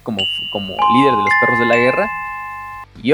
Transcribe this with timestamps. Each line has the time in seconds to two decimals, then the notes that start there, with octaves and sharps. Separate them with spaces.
0.19 F7 F#7
0.79 G#5 C6
1.27 A6 C7
1.73 E7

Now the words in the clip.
como, como líder de los perros de la guerra. Y